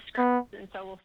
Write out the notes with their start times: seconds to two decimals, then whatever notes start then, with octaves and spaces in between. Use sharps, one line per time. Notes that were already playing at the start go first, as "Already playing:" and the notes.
0.18 B3